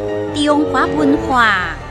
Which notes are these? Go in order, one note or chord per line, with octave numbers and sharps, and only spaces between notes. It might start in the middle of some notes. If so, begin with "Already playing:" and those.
Already playing: G#2
F#2
A2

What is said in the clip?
中华文化